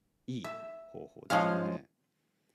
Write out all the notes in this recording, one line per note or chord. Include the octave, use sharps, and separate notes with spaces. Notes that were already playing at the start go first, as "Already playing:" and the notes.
E5
F3 G#3 C#4 F5